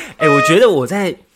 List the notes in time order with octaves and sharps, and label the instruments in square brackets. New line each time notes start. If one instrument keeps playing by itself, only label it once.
[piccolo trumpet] D#5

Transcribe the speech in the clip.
哎、欸，我觉得我在